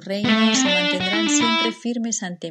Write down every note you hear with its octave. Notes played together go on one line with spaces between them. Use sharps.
B3
A3
C4
D4
F#4
E4
D4
E4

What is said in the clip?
reino se mantendrán siempre firmes ante